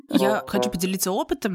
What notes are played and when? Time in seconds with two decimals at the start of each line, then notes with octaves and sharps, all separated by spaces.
0.19 C3
0.54 B2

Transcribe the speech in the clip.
Я хочу поделиться опытом.